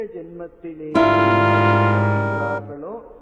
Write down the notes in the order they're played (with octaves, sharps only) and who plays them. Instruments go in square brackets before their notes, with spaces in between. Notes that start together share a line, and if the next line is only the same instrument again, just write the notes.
[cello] G#2 [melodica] G3 A#4 [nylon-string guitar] E4 [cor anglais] F4